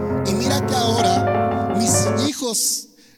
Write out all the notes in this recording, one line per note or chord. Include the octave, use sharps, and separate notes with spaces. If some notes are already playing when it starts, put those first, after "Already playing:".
Already playing: F1 F2 F3 G#3
F1
F#3
G#2
A3
G#1
F#3 F5
G#2 F5
D5
A3 F5
G#1 F5
F#3 F5
G#2
D5
A3 C#5